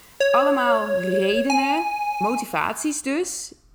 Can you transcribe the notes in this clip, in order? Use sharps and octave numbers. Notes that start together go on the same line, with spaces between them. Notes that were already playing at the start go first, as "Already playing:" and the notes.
C#5
G#5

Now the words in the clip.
Allemaal redenen, motivaties dus,